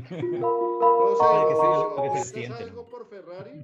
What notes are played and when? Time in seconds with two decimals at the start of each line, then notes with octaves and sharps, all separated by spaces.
0.22 F4
0.41 A#4 F5 B5
0.61 F4
0.80 A#4 F5 B5
0.99 A#4
1.19 D#5 F#5 A#5 C#6
1.38 A#4
1.58 D#5 F#5 A#5 C#6
1.78 G#4
1.96 C#5 G#5